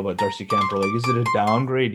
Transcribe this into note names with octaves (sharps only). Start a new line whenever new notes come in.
A#5
D6
C6
D6
D6
C6
C6